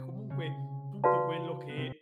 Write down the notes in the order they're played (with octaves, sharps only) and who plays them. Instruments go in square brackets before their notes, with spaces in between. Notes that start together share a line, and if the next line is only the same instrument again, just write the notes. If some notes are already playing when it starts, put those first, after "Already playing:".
Already playing: [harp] C3 C4
C#3 C#4
[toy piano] F#4 B4 D5 F5 A5
[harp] B3
C3 C4